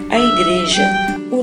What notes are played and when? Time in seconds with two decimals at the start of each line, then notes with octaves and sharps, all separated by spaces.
0.16 E5
0.75 G5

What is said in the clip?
a igreja, o